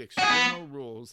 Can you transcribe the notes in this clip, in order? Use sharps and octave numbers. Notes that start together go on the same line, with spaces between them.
F#4
G#4
B3